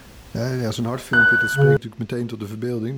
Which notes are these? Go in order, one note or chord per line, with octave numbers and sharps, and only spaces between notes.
F#6
C#3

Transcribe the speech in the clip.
ja, zo'n hartfilmpje, dat spreekt natuurlijk meteen tot de verbeelding.